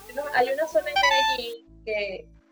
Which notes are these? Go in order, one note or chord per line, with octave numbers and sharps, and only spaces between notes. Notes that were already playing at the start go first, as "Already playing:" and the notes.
G5
B5
A5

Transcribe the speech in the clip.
hay una zona en Medellín que